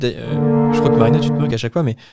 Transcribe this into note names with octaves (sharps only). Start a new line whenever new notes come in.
D3 A#3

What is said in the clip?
Euh, je crois que Marina, tu te moques à chaque fois, mais